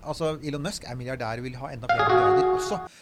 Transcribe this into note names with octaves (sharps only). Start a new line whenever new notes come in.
F5
G#4
F#4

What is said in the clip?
Altså, Elon Musk er milliardær og vil ha enda flere milliarder også.